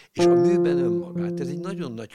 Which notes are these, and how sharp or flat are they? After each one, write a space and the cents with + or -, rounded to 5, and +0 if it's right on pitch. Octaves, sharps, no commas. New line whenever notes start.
F3 -10
F3 -15